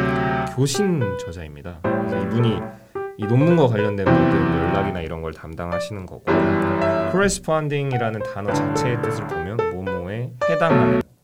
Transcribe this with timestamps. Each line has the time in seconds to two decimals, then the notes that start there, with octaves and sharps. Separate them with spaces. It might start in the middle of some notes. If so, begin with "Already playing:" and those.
Already playing: D2 C3 F#3
0.74 G4
1.01 B4
1.84 A1 A2 G3 C5
2.12 B4
2.39 A4
2.95 G4
3.22 G4
3.41 C5
3.50 B4
3.79 B4
4.06 E2 C3 E3 C5
5.72 D5
6.27 G1 F#2 E3 G3
6.82 E5
7.92 F#5
8.20 C5
8.48 A1 G2 D3 B4
8.75 A4
9.03 A4
9.31 G4
9.59 A4
9.87 B4
10.41 D5
10.70 B1 B2 F#3 A3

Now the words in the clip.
그 교신 저자입니다. 그래서 이분이 이 논문과 관련된 모든 연락이나 이런 걸 담당하시는 거고 corresponding이라는 단어 자체의 뜻을 보면 뭐뭐에 해당하는